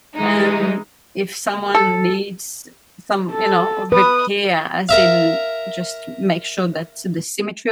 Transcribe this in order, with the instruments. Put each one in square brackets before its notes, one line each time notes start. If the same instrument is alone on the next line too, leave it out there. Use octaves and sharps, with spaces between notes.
[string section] E3 G#3 D#4
[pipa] A4
[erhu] A4
[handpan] B4 [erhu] D#6
[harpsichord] A#4 E5 F5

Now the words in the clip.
Um, if someone needs some, you know, repair, as in just make sure that the symmetry